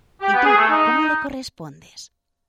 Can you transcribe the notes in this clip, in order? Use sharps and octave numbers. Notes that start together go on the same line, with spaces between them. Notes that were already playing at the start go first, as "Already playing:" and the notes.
G4
B3
G#4
A3
D#4